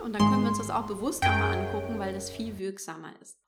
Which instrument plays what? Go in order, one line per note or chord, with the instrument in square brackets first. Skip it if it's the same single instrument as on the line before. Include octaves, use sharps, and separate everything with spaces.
[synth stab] G#1 G#3 C6
[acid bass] F#2 [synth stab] G#4 G5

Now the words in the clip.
Und dann können wir uns das auch bewusst nochmal angucken, weil das viel wirksamer ist.